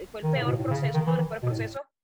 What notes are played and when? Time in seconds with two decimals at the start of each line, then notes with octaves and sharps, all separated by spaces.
0.23 D#3
0.35 C#3
0.41 A2
0.47 B2
0.59 A2
0.70 C#3
0.82 C#3
0.94 D#3
1.07 E3
1.18 D#3
1.42 B2
1.51 A2